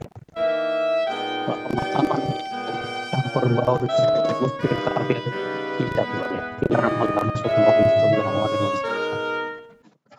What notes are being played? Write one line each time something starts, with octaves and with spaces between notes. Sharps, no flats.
E3 A#3 D#4 E5
A#2 G#3 B3 D#4 G5
G5
A#2 G3 B3 D#4 G5
A#2 G#3 B3
A#2 A#3 C#4
D#3 G#3 C#4 E5
C#5
E3 G3 A#3 D#4 B4
C#3 G3 B3 D#4
E3 G#3 B3
E3 G3 B3 D#4 D#5
A#2 G#3 C#4 E5
C#3 G#3 C#4 C#5
B2 G#3 D#4 A#4